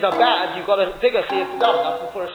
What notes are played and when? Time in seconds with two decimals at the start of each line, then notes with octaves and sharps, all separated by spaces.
0.12 E4 E5 F#5
1.29 F#3 C#4 G5
1.60 B4 F5